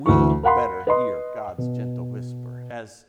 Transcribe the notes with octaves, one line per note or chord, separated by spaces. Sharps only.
D2 E3 C#6
A#4 F5 F#5 B5 C6
B4 D#5 C6
B2